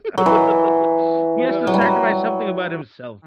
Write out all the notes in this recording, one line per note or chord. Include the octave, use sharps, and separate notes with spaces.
F#3
E3
F#3
G3
F#3